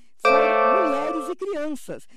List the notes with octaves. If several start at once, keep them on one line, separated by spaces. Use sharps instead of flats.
A3 A4 C5 C#5 F5 D6